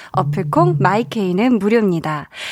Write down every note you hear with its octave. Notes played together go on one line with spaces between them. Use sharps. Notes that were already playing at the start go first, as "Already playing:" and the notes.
C#3
D3
D#3
D3
C#3